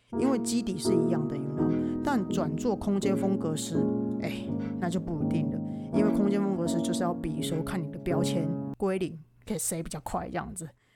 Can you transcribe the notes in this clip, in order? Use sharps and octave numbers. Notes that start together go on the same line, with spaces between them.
B2 A#3 E4 G#4
B2 A#3 E4 G#4
E2 B2 G#3 B3 D#4
E2 B2 G#3 B3 D#4
A#2 G#3 C#4
A#2 G#3 C#4
G#2 D#3 A#3 C#4
G#2 D#3 A#3 C#4
E3 A#3 C#4 E4
E3 A#3 C#4 E4
C#3 G#3 C#4
C#3 G#3 C#4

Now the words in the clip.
因为基底是一样的，you know。但转做空间风格师，哎，那就不一定了，因为空间风格师就是要比说看你的标签归零，可以谁比较快这样子。